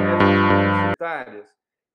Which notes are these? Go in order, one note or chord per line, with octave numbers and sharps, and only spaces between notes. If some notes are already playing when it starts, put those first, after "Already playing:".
Already playing: G2 F3 D#5
G2
G2